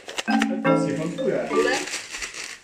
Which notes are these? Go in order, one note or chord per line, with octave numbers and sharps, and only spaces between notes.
A3 A#3 C#4 G5
E3 C#4 D#4 A4 C5
C5
D4 F#4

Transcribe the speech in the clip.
als das hier von früher. Oder?